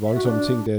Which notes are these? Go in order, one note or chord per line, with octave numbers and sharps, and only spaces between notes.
E5
F#4
D4